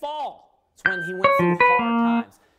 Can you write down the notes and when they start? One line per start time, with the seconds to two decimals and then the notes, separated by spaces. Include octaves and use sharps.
0.86 G6
1.24 C#5
1.39 F3
1.60 B4
1.79 A#3